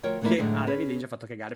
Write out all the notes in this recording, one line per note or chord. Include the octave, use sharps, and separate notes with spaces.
D2 F3 F4 A#4 C#5 G5
D3 E3 A3 A#3 D4 E4
F#2 A2 D3 G#3 E4
C#4 G#4 B4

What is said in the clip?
che a David Lynch ha fatto cagare.